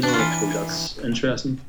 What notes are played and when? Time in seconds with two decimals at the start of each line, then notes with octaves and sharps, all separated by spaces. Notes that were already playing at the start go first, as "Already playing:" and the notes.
0.03 D4
0.08 F#4
0.13 F4
0.19 E3